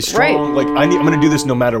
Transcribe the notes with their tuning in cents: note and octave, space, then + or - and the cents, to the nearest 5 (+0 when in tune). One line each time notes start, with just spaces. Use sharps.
D3 +0